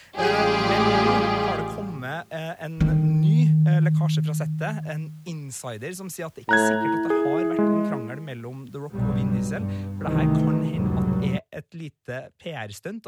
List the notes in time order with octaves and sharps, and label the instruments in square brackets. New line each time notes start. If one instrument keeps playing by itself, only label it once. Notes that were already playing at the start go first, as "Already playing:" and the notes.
[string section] A1 G3 G#3 F4 G4 G#4
[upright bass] D3 D#3
[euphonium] A2 [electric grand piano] A#5 F#6 G#6
[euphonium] E4
[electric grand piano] G#4
G#3
[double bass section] B1 G2 B2 F#3 G3
G2
C2 C3 D#3 E3 A3
F1 C#2 A2 F#3 G3